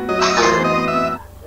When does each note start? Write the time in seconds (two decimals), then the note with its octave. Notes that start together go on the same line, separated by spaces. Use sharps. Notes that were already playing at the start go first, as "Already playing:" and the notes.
Already playing: A2 B3 F#4
0.08 F#3 D#5
0.19 E5
0.25 F#4 D#5
0.42 E3 C5
0.59 B3
0.64 D#5
0.76 B3
0.88 E5
0.93 B3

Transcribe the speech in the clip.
é,